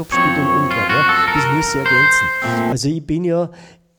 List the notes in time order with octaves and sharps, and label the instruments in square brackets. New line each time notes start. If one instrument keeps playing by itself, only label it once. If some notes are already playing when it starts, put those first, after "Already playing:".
[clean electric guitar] F#2 F3 C4 C#5
F4
F#4
A4
A#4
C5
A#2 A3 C4